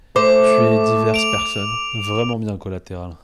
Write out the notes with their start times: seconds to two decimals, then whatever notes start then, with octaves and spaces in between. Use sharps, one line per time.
0.16 A3 C5 D6
1.14 D7 F7